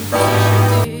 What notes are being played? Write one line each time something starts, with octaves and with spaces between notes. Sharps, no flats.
G#2 B2 D#4 E4 G4 D5 G5